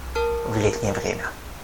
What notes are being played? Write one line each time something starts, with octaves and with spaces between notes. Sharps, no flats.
A#4 A5 F6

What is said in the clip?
в летнее время.